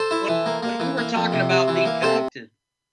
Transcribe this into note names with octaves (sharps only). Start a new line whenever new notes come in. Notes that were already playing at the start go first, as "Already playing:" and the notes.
Already playing: A4 C5
E4
E3
A#3
A#3
E3
A#3
F2
C3
C3
E3
A#3
C3 A4 C5